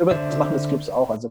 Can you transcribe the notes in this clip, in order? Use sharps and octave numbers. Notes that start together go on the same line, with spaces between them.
D3 C5 D5 E5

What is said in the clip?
über das machen das Clubs auch. Also